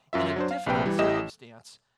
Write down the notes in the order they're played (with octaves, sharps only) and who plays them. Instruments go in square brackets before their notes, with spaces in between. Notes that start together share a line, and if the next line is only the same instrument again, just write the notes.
[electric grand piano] F#2 F4 E5
F#3 D4 C5
F5
A#1 C3 B4 G5
E3 G3
A1 E4 G4 D#5 E7